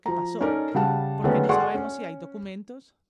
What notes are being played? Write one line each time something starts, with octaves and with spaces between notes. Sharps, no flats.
F3 A#5
C#4 D#4 A4 A#4 D5
C#3 G3 F#5 A5
D3 D#3 G#3 A3 B3 C#4
G#4 A4 D5 F#5 C6 C#6
C#4